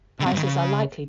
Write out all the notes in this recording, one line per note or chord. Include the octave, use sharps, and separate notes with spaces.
D3
C3
G2
D#3
C#3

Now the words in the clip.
prices are likely